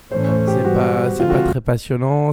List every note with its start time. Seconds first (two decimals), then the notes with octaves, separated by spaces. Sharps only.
0.11 A2 E3 A3 C#4 C5
0.29 C5
0.47 G4
0.65 G#2 E3 G3 B3 F#4
1.19 D3 F3 G#3 C4 F4
1.30 F#4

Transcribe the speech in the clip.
Ouais. C'est pas, c'est pas très passionnant.